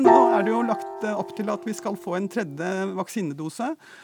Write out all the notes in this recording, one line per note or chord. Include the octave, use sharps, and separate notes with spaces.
F4 G4 E5 G5 A5 A#5